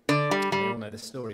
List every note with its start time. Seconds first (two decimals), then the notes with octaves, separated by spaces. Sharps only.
0.09 D3 D5
0.31 G3
0.52 G3